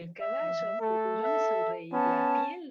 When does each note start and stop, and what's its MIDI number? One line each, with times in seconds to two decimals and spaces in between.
0.20 0.81 76
0.81 1.18 57
0.81 1.81 69
1.23 1.73 76
1.92 2.45 59
1.92 2.53 61
1.92 2.55 81